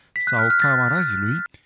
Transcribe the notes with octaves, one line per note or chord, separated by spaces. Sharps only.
B6
F#6
F6
F6
A6